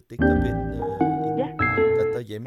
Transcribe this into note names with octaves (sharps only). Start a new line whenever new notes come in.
D#2 C4 D4 G4 G6
A1
A#4 G#5
D#3 F#5
B1 E6 G#6 C7
A3 A4